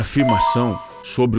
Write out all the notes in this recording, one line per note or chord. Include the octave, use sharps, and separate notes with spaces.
E5
A#5
B5
D6